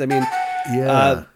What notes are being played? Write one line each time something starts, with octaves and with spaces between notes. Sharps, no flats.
G5
A5
F#5